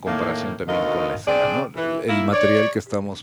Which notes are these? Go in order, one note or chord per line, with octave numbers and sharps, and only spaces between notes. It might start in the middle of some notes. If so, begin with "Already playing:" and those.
A2 D#3 A#3
D2 B2 D#3 A4 D#5 F5
C4 D4 G#4 D5
E3
A#3 E4
C#5 D5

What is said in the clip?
comparación también con la escena, ¿no? El material que estamos